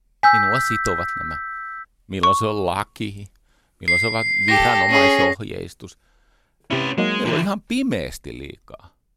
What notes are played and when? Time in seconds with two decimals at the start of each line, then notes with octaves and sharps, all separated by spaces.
0.23 G#5 E6 G6 B6
2.23 C#6
3.88 C7
4.48 G4 A4 A#6
4.89 C#4 G#4
6.70 C3 C#4 E4 B4
6.98 F#3 G#3 A#3 D#4
7.25 D3 E3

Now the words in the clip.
Minua sitovat nämä. Milloin se on laki, milloin se on viranomaisohjeistus. Meillä on ihan pimeästi liikaa